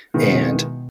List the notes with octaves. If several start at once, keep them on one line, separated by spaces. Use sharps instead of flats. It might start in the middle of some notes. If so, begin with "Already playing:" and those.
B2 D#3 G#3 B3 E4
C3
B2